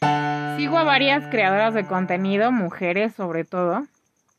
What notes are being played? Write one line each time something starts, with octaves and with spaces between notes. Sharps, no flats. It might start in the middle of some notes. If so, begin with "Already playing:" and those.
D3 F#5 A5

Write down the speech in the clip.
Sigo a varias creadoras de contenido, mujeres sobre todo,